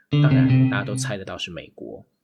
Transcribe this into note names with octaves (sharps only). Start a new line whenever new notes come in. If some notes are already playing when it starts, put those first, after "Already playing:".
D3
C3
C3